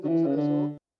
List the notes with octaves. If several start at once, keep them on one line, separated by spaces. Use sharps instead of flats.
D3
E3
C#3
D3